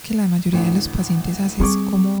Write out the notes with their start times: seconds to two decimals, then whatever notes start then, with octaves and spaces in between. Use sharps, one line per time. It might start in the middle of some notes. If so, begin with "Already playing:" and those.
0.53 A1 D2
1.60 G3 C4 G#4 C#6 D6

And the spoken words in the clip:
que la mayoría de los pacientes hace es cómo